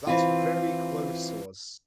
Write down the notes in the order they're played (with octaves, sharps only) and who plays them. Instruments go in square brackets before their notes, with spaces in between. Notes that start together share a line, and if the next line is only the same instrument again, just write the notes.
[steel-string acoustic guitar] E3 C4 F4